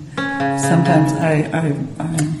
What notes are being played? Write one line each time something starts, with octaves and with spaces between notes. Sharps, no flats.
C#4
C#3
C#3
C#3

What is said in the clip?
sometimes I, I, I